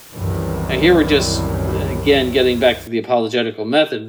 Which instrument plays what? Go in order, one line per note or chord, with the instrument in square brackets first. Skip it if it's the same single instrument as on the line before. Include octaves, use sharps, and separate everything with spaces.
[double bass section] C2 F#2 A2 D#3 E3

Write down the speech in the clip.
Now here we're just again getting back to the apologetical method.